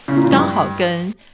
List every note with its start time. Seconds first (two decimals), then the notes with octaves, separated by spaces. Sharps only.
0.08 C#3
0.16 A#2
0.24 C#3
0.33 G2